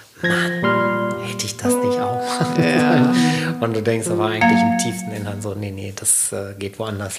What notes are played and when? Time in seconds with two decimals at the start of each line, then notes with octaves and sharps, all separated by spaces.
0.23 F3 G#6 A#6
0.62 A#2 G3 C6 F6
1.65 B3
4.06 F3
4.41 F#3 A#3 F5 G#6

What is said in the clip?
Mann, hätte ich das nicht auch machen ja. Und du denkst aber eigentlich im tiefsten Innern so, nee, nee, das äh, geht woanders